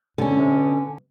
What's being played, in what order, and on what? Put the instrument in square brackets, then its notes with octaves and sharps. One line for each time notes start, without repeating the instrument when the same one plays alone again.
[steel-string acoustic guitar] D3 C#4